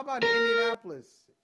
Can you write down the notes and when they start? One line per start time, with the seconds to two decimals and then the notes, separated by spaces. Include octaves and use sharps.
0.23 A#4